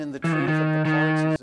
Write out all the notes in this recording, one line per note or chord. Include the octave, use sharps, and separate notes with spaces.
E3
D#3
C#3
D#3
D#3